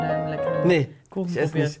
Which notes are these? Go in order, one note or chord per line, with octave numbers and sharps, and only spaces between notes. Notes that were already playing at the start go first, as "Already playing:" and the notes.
Already playing: E2 D#3 F5 F#5
D#5
C#5
C5
C#5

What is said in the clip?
deinem leckeren Nee, Kuchen ich esse probierst.